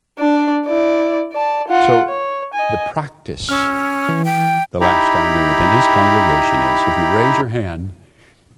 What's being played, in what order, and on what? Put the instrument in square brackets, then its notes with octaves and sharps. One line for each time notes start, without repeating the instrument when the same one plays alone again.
[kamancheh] D4 D5
E4 D5
D5 A5
F4 F#5
C#5
D#5 G#5
[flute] C#4 [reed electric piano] E6 F6
[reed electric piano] E3
[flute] G5
[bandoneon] D#4 E4 G4 G5 A#5 B5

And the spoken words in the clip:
So, the practice, the last I knew within his congregation, is if you raise your hand,